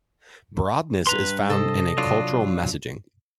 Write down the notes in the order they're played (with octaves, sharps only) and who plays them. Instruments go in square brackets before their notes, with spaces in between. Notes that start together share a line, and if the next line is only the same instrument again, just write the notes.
[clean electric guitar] G2 A#5 C6 [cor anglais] B4
[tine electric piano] C3 [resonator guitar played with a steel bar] A4 C5 [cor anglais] D#5
[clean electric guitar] F#3 F4 [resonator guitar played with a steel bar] D4